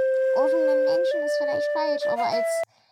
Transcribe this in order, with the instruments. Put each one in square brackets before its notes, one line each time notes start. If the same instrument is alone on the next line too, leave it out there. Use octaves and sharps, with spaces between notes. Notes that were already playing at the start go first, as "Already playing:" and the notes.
Already playing: [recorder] C5
D5
D5
F5
E5